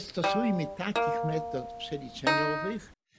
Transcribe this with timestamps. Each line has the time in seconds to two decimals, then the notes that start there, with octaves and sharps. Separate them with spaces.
0.24 G3
0.96 A#3
2.27 D#4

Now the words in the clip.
stosujmy takich metod przeliczeniowych,